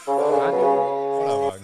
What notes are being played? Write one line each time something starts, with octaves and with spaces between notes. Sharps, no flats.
C#3
D3
C#3
C#3
B2
C#3
C#3